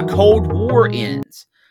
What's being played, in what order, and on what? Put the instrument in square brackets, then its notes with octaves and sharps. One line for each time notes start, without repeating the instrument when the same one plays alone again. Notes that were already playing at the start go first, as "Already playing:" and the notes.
Already playing: [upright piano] D#3 E3 F#3
[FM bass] F#2
E2
F#2
[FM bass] A#2 [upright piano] G#3
[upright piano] C#3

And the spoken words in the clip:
the cold war ends.